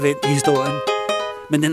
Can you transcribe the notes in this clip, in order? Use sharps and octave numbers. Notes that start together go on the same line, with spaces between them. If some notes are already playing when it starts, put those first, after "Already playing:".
Already playing: C5
G#4 G#5
G5
C5
D#5
G#4 D#5
D#5
B4